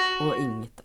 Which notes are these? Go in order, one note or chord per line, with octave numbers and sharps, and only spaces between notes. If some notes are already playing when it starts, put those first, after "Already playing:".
Already playing: F#4